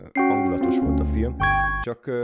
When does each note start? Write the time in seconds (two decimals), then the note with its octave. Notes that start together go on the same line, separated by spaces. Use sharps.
0.15 C#4 F#4 G5 C7
0.61 C4 F4 F#4
0.86 D2
1.40 G1 G5 C#6 G#6